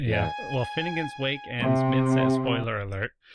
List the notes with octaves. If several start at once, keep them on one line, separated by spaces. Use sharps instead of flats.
G#5
C3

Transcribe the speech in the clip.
Yeah. Well, Finnegan's Wake ends mid sentence. Spoiler alert.